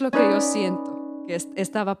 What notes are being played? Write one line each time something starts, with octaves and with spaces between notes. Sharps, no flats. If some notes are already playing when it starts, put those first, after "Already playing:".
C#4 D#4 B4 D5